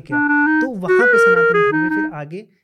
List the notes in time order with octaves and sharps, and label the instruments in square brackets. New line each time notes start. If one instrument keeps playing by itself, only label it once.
[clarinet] D4
D4
D#4
F#4
B4
A#4
A#4
G#4
D#4
D#4